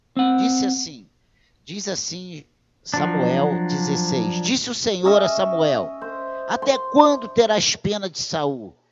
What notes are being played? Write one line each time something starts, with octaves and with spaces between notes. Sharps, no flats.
C4 F#5
F3 F#3 D4
C#4 D#5 E5
C5
C6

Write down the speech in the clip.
Disse assim, diz assim Samuel 16: Disse o Senhor a Samuel: Até quando terás pena de Saul,